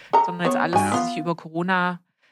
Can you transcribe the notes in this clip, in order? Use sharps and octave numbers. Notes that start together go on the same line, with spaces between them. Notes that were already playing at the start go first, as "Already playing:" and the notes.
A4 A#5
B3 C#5
F#4 G#5
B3 F4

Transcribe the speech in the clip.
sondern jetzt alles ja. sich über Corona